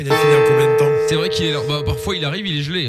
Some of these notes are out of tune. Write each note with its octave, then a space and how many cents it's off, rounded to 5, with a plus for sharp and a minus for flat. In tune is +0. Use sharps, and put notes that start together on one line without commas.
D#3 +15 A4 +0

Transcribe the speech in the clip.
Il est fini en combien de temps? C'est vrai qu'il est lent. Bah, parfois il arrive, il est gelé.